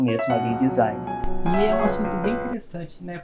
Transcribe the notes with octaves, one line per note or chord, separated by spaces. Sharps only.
C#5
E5
B2 F#5
C#2
F#3
B2
C#2 G#5
F#3
C#2 G#5
E5
F#5
F#3
C#5
G#4
C#2 B4
C#2
C#2 B4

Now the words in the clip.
mesmo ali em design. E é um assunto bem interessante, né?